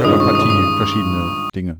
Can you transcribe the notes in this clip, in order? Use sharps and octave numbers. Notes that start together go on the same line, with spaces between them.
G2 D#3 G#3 C#4 F4 D#6
C#6
D#6
D#6